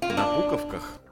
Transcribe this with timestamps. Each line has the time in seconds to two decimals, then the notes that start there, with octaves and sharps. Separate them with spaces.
0.02 F4
0.10 A#3
0.17 D4